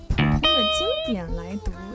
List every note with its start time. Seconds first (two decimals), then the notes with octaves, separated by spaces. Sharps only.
0.19 D2
0.45 D#5